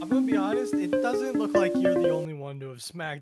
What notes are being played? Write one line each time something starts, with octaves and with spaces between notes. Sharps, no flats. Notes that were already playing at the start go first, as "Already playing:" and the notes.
Already playing: D#4
C4
D4
G#4
D4
D4 C5
G#4
D4
F4 D5
C4
D5
F4
C5